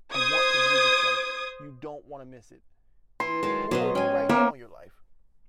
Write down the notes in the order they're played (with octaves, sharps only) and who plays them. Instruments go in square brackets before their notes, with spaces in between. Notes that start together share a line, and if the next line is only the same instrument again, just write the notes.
[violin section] C5 D#6 G#6
[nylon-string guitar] E3 [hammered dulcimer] C6
[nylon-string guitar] D#3 F#3 G#3 [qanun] A5
[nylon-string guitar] B2 F#4 [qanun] F#3 C5 D#5
[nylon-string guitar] G#2 [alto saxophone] C#4 [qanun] G5 G#5
[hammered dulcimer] A#3 [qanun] B3 A#4 E5 [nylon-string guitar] C5 C#5